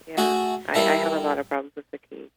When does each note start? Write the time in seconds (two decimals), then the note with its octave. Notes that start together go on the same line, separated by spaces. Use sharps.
0.17 A3 F#4 G#4
0.74 G3 E4 A#4 A5